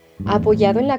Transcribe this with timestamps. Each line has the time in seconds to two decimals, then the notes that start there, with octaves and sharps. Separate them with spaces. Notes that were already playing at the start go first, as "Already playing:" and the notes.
0.20 G2
0.26 A2
0.32 F#2
0.39 E2
0.45 A2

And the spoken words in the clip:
apoyado en la